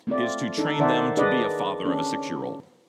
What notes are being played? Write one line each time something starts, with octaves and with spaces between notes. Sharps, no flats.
A3 C4 F4 D5
D4 D#4 A4
D#3 C5 D5 E5 F#5
D4 G#4 B4 D5 D#5
C#4 D4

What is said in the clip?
is to train them to be a father of a six year old.